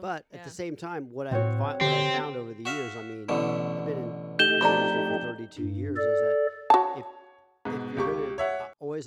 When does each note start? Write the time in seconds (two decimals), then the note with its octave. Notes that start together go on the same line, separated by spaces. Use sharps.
1.31 A2 C4 F#4 C#5
1.81 D3 C4 G4
2.65 F#4 E5 F5
3.29 A1 B2 D3
4.39 A3 D#4 G4 G6 E7 G7
4.61 F2 D4 A#5 B5
5.59 G2
5.97 A4 D5
6.70 F#4 C#5 A5
7.65 G#2 B2
7.97 C#2 G4 C#6
8.38 C#5 E5 F#5